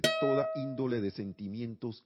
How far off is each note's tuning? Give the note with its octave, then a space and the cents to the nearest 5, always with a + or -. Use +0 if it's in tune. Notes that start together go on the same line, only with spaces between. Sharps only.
D#5 +45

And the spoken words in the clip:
toda índole de sentimientos